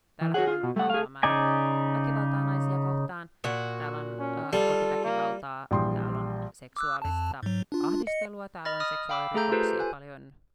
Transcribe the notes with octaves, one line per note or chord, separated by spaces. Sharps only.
E3
F#4 G#4 C#5 F#5
F4
B2
G3 A3 F#5
G#4 F5
C#3 D#4 D5 G#5
A#2 F#4
C#4
G3 F4 A4
A#3
A#1 E3 G3 G5 C6 D#6
D6 E6 F#6
F2 A5
G#2 F#3
D4 F4
D#5 C#7
D#5 B5 F6 A6
D#6 F6
F5 G5 B5 D6 E6
A3 G#4 A4 A#5 G6
F4 G4 A4 B4 C5
G#5 F#6